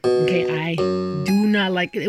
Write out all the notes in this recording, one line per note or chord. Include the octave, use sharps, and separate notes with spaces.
B2
F#2
G#5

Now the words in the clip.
Okay, I do not like it.